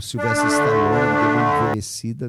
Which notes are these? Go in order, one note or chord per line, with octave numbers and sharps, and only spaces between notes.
D4
A3
D3
D2
D4
A3
D3
D2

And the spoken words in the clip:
Sylvester Stallone, ele deu uma envelhecida